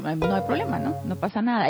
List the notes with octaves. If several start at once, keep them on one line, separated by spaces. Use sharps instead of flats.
G2 C#3 A#4 B4 F5